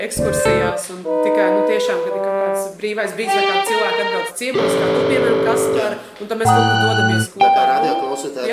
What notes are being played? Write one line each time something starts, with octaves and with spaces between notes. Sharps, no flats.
F#1 D#2 C#3 C5 D5
C#2 A2 C#3 A4
D#4 B4
G3
G4
A#4
G4 A4 C#5
A2 F#5 G5 A#5 D#6 F#6
G5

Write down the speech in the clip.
ekskursijās. un Tikai nu, tiešām, kad ir kaut kāds brīvais brīdis vai kāds cilvēks atbrauc ciemos, kā tu, piemēram, kas par, un tad mēs kaut kur dodamies kopā. Tā kā radio klausītāji